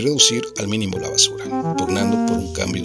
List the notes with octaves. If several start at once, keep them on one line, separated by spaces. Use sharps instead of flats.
C4
E3
C#4
F#4
A#3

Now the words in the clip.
reducir al mínimo la basura, pugnando por un cambio